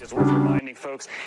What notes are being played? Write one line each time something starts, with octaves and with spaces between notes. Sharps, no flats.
C#3 G3 D4 F#4